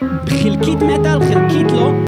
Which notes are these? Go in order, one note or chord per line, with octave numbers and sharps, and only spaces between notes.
E2 C4
D#3
C#4
G#3
E2 A4
E2 G#4
D#3
A2 F#4
F#4
F#3
E4
A3
G#4
A2 F#4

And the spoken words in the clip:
חלקית מטאל, חלקית לא,